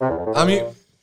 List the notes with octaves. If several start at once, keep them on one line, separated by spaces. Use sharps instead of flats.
C3
E2
F2
A2
A#2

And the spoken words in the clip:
Ами,